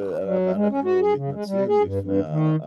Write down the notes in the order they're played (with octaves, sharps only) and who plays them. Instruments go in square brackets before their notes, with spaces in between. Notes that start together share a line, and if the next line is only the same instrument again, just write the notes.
[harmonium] F#3
G#3
C#4
F#4
G#4
C#3
G#3
G3
G#4
G2
G2
D#3